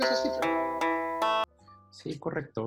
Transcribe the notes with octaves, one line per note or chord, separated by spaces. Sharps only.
C3
E3
E3
A3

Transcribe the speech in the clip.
de esas cifras. Sí, correcto.